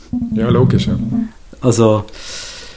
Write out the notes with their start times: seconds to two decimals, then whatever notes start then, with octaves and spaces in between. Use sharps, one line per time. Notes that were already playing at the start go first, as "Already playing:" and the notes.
0.13 B3
0.21 A#3
0.32 A3
0.41 G#3
0.49 A2 F3 G3
0.62 F3 G3
0.75 F#3 G#3
0.87 B2 G3 A3
0.99 G#3 A#3
1.12 A3 B3